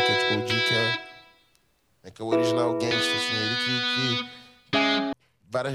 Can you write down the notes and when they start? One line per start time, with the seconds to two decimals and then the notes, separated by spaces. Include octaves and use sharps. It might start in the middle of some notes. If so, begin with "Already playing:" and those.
Already playing: E4 F#4 B4 F#5
0.51 E4
2.32 E4 G#4 B4 E5
2.92 B3
4.73 G#3 C#4 G#4 E5 G#5